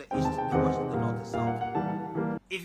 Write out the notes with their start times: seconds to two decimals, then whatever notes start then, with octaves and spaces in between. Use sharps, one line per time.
0.11 E2 C3 D#3 G#3 C4 G5
0.25 A5
0.38 G5
0.52 E2 C3 D#3 G#3 C4 F#5
0.93 A#2 G3 A#3
1.34 A#2 G3 A#3 F5
1.47 F#5
1.61 F#5
1.75 E3 G3 A#3 A5
2.15 E3 G3 A#3